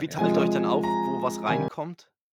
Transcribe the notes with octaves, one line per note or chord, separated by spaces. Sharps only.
C3 F3 G#3 G#5
A#5
C3 D#3 G3 G#5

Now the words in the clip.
Wie ja, teilt ihr klar. euch dann auf, wo was reinkommt?